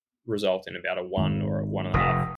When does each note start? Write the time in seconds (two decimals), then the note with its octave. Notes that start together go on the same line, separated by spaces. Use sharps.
1.17 G#1
1.94 F1 D#6 A#6 B6